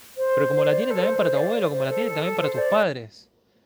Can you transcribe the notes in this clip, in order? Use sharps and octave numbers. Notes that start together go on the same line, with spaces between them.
C5
D5
C5
A4
C5
C5
F5
D5
C5
A4
A4
A4
C5
D5